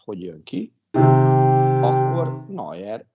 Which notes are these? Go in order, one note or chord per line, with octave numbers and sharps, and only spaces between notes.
C3 D#3 G4